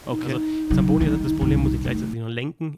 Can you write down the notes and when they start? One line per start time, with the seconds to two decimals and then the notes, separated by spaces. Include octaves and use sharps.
0.11 D#4
0.70 C#3 F#3
1.01 D#3 G#3
1.41 C2 F#2
1.85 A3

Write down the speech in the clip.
Okay. Also Zamboni hat das Problem, muss ich gleichzeitig noch lenken.